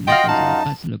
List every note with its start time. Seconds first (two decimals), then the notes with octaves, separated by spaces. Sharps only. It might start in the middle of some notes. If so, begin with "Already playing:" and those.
0.08 F4 F#4 D#5 F5 G5
0.29 F#2 D#4 A5